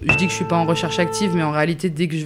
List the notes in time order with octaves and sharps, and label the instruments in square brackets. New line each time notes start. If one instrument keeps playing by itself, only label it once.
[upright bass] A2 [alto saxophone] A4 [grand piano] E7